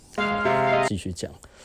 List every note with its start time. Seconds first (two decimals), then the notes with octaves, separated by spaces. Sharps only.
0.18 G#3 F5
0.45 C3
0.67 F5
0.72 C3 D#5